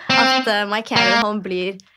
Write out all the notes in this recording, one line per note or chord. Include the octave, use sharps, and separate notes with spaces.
C4
A#3